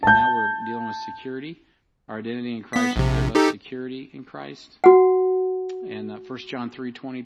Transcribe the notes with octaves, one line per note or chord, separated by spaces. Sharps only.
A5 G6
B3 B6
A#1 C3
D#4 G4 A4
F#4 F#5